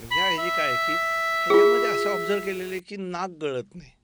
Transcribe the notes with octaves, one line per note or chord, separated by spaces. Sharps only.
B5
E5
F4 G#4